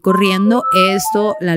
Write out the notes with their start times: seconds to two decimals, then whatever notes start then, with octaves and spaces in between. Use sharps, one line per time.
0.09 C6
0.23 D6
0.45 C5
0.61 E6
0.87 F#5
1.04 A5
1.18 D#5